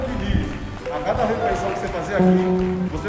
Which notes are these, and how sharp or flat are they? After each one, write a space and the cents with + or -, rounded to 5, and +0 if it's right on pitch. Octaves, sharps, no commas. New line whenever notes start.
C5 -45
F5 +15
F#3 -10